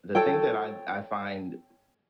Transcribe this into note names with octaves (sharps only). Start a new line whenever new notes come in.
A4 C#5 G5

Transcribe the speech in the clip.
the thing that I, I find